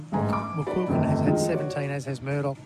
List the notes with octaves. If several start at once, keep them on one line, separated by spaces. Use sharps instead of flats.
A1 G#2 G#5 A#5
G#5 D6
D#4 F#4 D5 B5
G1 F2 D#3 A3 A5
D#3 F3 G#3
F#4 C#5 D5